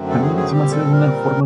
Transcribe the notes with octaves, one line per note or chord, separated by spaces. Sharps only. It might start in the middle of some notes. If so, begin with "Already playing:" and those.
Already playing: F#2 D3 F#3 A3 C4
A4
G#4
G#4
A#2 G3 C4 G4
A4
A#4